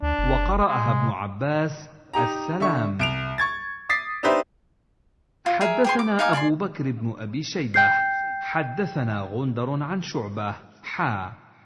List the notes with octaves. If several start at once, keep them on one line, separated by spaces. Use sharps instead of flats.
D2 D4
F#1
G#3
C3
D#4 G4 A#5
D3 E5 C#6
C2 D7 F7
C#6 G#6 A6
D6 D#6 A6 B6 C7
D4 D#4 G4 B4 C5 E5
F4
G#4 A#4 E5
G4 G#4 C6
D6
D#4 F5 G#5 D6
D5 G#5 A5 C6
G5 G6 C7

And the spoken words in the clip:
وقرأها ابن عباس السلام. حدثنا أبو بكر بن أبي شيبة حدثنا غندر عن شعبة حا.